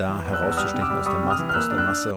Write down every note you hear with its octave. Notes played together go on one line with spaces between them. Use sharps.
E3
E2
E6 F#6
E2
E6
G3 D#6 F6
C3
D6 E6
G3
G3 C#6 D#6
C3
D#6 F6
E3
F6
A#3 E6 F#6
D4
E6 F#6
D4